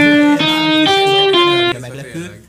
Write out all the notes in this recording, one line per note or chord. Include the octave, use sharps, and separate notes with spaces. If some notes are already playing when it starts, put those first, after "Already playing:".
Already playing: D4
D#4
G4
F4